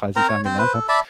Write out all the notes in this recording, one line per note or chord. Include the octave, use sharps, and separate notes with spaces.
C4 A#4 C5 A#5
C#5
C4 C5
B4 C5
A4
D5 E5 A5 B5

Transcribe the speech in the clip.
30 Jahren gelernt habe.